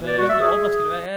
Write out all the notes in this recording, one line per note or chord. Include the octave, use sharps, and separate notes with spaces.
D5
F#4
E5
G#4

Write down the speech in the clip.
hvad- Det, hvilke over skal det være?